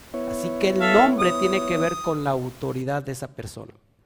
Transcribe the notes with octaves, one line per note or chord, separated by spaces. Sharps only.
B3 E4 C#5
A4 E5 F5
D#6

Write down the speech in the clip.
Así que el nombre tiene que ver con la autoridad de esa persona.